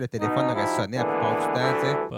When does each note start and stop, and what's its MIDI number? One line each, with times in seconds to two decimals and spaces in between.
0.20 0.54 47
0.20 0.54 63
0.54 0.80 53
0.54 0.80 63
0.54 0.80 64
0.54 0.80 66
0.54 0.80 67
0.96 1.58 50
0.96 1.58 52
0.96 1.58 56
0.96 1.58 58
0.96 1.58 59
1.59 2.05 38
1.59 2.05 43
1.59 2.05 52
1.59 2.05 69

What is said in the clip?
le téléphone aurait sonné la plupart du temps. Hey